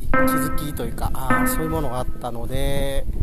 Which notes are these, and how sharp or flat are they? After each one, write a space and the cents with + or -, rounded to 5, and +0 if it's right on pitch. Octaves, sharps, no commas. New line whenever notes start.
C4 -5
C4 -45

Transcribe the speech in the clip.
気づきというかあそういうものがあったので